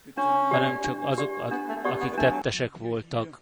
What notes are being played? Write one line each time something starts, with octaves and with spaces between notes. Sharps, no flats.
C#4 D4
G4 D5
D4
G4 D5
B3 D4
A3
B3 G4 D5
B3
A3 D4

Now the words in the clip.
hanem csak azok, akik tettesek voltak.